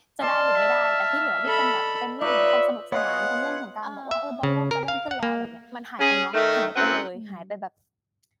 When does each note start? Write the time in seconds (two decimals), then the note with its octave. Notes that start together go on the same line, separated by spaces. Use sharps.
0.22 D5 D#5 F5 A5 C6
0.56 E5
1.45 A4 B5
2.21 D#4 F4 B4 C#5 D5 E5 F#6
2.92 B3 F4 G#4 C#5 D#5 F#5
4.11 E5
4.43 C#3
4.71 A#4
4.88 F5
5.11 F#5
5.23 A#3
5.99 C#4 G#4
6.33 D#3 A3
6.75 F#2 A2 B3 C4 F#5